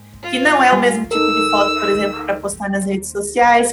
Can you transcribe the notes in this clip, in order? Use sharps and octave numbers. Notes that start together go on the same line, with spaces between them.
F4
G3 G#5
D#4 A4 A#4 E6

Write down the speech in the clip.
Que não é o mesmo tipo de foto, por exemplo, para postar nas redes sociais,